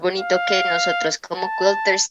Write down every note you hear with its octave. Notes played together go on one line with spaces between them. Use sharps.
F5
A5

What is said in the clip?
bonito que nosotros como quilters